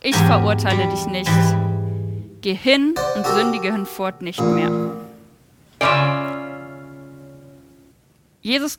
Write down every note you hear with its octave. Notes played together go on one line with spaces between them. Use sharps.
E2 G#2 F#3 G4 A#4 G#5
G3
G#2 E3 G3
C5 D5 F#5
F#4 G4 A4 A#4
A1 A#2
C#3 C#4 F4 D5 E5